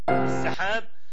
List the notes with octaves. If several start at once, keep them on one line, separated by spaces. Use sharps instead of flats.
C2 C3 F3 F5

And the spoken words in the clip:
في السحاب